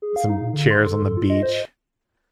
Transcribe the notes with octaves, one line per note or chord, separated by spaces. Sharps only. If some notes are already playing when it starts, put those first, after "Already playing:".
G#4
F5
D#4
A#2
D3
C6
A4
G#2
F4
D#5
C5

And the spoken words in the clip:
Some chairs on the beach.